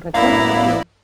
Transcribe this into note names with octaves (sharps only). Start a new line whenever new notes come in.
F#2 A2 B3 E4 D5 F5 A#5